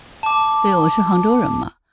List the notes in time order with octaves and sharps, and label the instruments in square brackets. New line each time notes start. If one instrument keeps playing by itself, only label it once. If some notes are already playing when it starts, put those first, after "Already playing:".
[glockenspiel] A5 D6